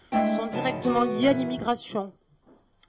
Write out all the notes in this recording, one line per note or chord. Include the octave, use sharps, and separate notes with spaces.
G#3 A3 D4 E4 E5 G5
F#2 C#3 F3 D#4 A5
B3 F#4
A#2 E3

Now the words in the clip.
sont directement liés à l'immigration.